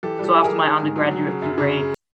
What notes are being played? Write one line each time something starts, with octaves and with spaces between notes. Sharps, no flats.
E3 G4 A4
G3 G4 A4
G3
G#4 A#4
G3
D#3
G#2
F#3
F#3
C#3
F#2
C#3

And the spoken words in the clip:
So after my undergraduate degree,